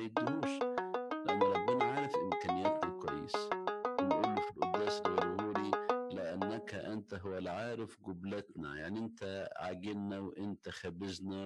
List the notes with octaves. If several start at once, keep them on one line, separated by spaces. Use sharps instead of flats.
D#4
C#4
C#4
B3
F#3
B3
D#4
G#4
B4
G#4
B4
G#4
G#4
B4
G#4
F#4
D#4
F#3
G#3
G#3
F#3
G#3
B3
C#4
D#4
F#4
G#4
F#4
G#3
G#3
G#3
B3
G#3
G#3
F#3
G#3
B3
G#3